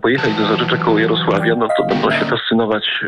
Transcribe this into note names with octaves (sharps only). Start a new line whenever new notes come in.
E3 F#3 A5
D5 G5
D#5 F5 B6
A#3 F#4 G4
D3 A#3 C#4 D#5 E5